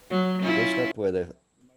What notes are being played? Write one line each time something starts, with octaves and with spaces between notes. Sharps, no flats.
F#3
C#4 E4 F4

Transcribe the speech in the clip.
Krishna puede